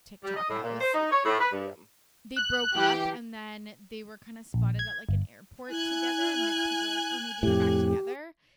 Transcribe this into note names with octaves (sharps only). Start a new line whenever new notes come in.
G3
D#5
A2
A#2
C5
D#4
C#5
A2
B4
G2
F#6
E3 G4
A#1
G#6
G1
E4 G#5 F#6 G#6
F2 A2 G4